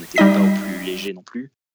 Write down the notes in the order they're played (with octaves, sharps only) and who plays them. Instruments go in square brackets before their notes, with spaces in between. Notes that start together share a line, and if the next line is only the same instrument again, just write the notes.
[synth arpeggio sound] G3 D#4 D#5 B6